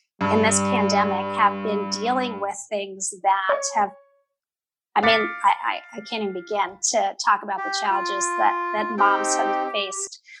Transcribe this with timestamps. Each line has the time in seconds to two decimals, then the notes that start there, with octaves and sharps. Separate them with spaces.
0.21 G2 G3
3.49 C#5
5.03 F5 D6 A6 B6 C#7
7.57 G4
7.90 F4
8.98 C4 D#4 G4 G5